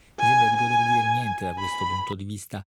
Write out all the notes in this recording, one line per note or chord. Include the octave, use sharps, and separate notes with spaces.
G#5
G#5
B5